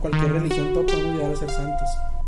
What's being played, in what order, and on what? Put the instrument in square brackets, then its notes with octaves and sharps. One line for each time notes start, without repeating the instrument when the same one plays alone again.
[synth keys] D#3
F#4
G4
F5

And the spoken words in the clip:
cualquier religión, todos podemos llegar a ser santos.